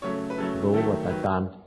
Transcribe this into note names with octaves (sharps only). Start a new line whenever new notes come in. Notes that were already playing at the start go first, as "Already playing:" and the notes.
C#3 F#3 A3 C#5
B4
C#3 F#3 A3 A4
D#3 F#3 A3 A4
D#3 F#3 B4